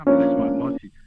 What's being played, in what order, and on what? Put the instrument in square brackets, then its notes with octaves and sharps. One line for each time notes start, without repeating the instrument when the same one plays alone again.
[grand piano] F3 A#3 D4 F4 C#5 [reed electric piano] C#4